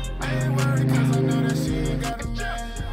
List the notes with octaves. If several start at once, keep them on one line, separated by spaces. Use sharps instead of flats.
D#2 C3